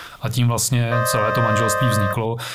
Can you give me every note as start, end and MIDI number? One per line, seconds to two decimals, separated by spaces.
0.91 2.12 72
0.91 2.12 74
0.91 2.12 75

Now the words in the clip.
A tím vlastně celé to manželství vzniklo